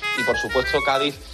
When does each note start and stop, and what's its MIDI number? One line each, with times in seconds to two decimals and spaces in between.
0.03 0.16 68
0.18 0.32 71
0.34 0.44 80
0.50 0.63 70
0.64 0.77 67
0.78 0.91 85
0.93 1.03 76